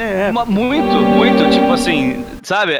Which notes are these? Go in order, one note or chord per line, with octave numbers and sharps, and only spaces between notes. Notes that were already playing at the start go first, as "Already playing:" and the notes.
G3 A#3 B3 C#4 G4 D5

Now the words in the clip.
É, uma- muito, muito, tipo assim, sabe?